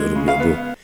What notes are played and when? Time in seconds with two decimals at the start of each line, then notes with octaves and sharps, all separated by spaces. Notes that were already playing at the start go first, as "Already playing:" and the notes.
Already playing: G#3
0.15 C#3
0.28 F5
0.40 B3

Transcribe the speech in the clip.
yorumluyor bu